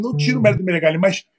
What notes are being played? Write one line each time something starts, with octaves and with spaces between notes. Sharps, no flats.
D3
B2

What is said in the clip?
Não tira o mérito do Menegali, mas